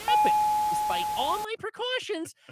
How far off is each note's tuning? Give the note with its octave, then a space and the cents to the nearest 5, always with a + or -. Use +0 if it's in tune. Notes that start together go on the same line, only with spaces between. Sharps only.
G#5 +30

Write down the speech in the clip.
happened. Despite all my precautions,